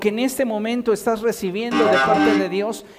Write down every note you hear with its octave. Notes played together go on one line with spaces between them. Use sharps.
G2
G#2
C3
E2
G2